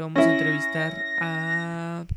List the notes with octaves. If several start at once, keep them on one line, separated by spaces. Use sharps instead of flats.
C#4 E4 A#6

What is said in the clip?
vamos a entrevistar a